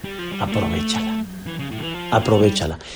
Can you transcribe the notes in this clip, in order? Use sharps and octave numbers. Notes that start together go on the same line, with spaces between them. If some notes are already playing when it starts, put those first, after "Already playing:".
G3
F3
G3
G3
A3
E3
C#3
A2
D3
E3
F3
A#3
A3
G3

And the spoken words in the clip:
Aprovechala, aprovechala.